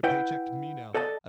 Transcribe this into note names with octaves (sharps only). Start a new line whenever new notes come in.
E4 B4 F#5 G5
A4 D5 D#5 A5